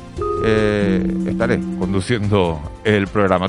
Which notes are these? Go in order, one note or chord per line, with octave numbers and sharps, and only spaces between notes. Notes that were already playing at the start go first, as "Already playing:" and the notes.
F4 G4 G#4 D#6
F#3 E4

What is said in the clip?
eh, estaré conduciendo el programa.